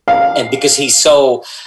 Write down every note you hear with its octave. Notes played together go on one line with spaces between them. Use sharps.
F5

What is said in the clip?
and because he's so